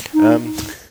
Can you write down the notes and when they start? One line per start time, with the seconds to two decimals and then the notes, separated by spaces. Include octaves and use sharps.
0.14 D#4